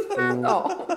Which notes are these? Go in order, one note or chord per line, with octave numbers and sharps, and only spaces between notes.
B2 F#4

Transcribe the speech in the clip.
Oh.